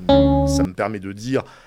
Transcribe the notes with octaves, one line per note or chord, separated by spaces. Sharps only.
D2 D3 C#4